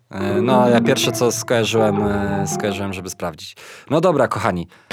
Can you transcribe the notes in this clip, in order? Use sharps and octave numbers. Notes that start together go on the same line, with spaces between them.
F4
A#2 F#3 F#4
G#3 G#4
F#3
A#3 A#4
A#2
E4 E5
A#2 E4 E5
A#2
A#2
D#3 G4 G5
G#4 G#5
D#2
G4 G5
D#3 G#5
G4 G5
G3 F4 F5